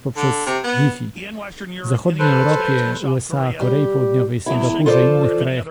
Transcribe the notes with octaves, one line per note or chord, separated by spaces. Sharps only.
D3
C3
B3
A4 B4 C5
G3
E2 E4
F4 A4 C5 D5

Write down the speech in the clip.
poprzez Wi-Fi. W zachodniej Europie, USA, Korei Południowej, Singapurze i innych krajach